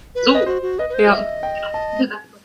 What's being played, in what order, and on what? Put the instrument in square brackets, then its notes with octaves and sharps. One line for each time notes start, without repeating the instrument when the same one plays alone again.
[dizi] B4
[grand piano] D#5
[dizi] F#4 [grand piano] C5
[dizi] F#4
[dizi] B4 [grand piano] D#5
[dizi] B4
C5
[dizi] D#5 [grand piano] E5
[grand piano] G5
A5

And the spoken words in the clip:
so. Ja.